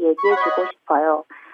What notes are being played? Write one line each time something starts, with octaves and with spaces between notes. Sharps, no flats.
C#6
B5
F#5
C#5
D#5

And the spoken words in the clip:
얘기해주고 싶어요.